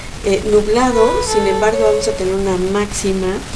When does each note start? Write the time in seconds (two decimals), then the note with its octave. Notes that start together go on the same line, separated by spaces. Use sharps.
0.92 B4
1.29 A4
1.72 C#5